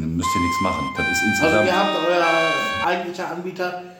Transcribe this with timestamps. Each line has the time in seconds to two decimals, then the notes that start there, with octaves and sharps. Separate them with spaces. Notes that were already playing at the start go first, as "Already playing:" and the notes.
0.22 C6
0.97 G5
1.70 D#4
2.19 C#5 G5